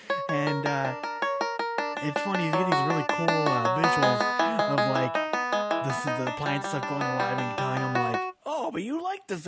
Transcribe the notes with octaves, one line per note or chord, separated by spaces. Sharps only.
C#5
C#5
A#4
A#4
D4
A#4
C#5
A#4
A#4
D4
D4
D4
D4
F#3
F#4
D4
D4
D4
F#4
F#3
B3
G#3
B3
E3
G#3
G#3
E3
D#4
B3
G#3
E3
B3
D#4
D4
G3
G3
D4
B3
G3
D4
G3
B3
F#4
F#4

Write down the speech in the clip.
And uh, it's funny you get these really cool uh, visuals of like this the appliance stuff going alive and telling him like, "Oh, but you like this